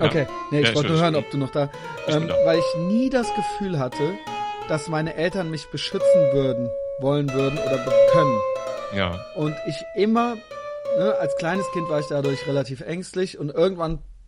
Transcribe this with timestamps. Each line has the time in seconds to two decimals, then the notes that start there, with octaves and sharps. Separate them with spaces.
0.11 E4
0.28 F4
0.81 G4
1.15 A4
1.74 B4
1.84 A#4
1.97 D#5
2.07 D5
2.30 C#5
2.54 C5
3.23 G#4
3.92 D#4
4.27 G#4
4.62 A4
5.31 B4
5.92 D5
6.00 C#5
7.28 E5
7.39 D#5
7.56 E5
7.66 D#5
7.73 E5
7.87 C5
7.90 C#5
8.08 C5
8.56 E5
8.67 D#5
8.77 D5
9.13 D#5
9.41 D#5
9.46 E5
10.16 D#5
10.51 D5
10.85 C#5
11.55 C5
12.24 B4